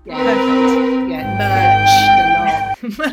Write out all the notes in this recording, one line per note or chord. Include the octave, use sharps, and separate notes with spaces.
C4 A#4 B4
G#1 G5